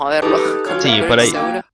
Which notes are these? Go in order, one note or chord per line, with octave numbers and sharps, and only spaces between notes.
D#4 G4 A4 B4 D#5
F#3 C#4 F4 C#5
A#3 A#4 E5 F#5
D3
F#3 A#3 G5